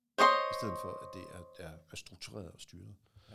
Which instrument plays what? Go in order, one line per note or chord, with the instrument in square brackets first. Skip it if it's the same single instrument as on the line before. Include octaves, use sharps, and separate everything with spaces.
[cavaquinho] C5 C#5 D#5 C6